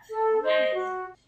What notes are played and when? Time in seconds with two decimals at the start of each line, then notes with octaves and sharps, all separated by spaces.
0.10 A4
0.42 C5 D#5
0.74 F#4